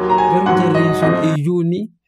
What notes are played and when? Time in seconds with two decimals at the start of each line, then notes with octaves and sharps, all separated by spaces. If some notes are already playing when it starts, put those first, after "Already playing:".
Already playing: D#2 D#3 F#3
0.09 A#5
0.18 G#5
0.46 G#2 F#3 F#5
0.75 D#5
1.02 F2 F3 D#5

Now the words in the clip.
garuu jarreen sun iyyuun